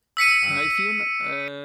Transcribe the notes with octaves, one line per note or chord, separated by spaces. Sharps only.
E6 B6 C#7 D#7